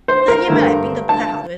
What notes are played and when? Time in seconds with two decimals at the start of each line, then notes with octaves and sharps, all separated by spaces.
0.08 C5
0.28 A#4
0.48 G2 D3 A3
1.09 A5